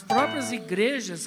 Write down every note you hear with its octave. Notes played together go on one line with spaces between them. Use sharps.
G5
A2 F#5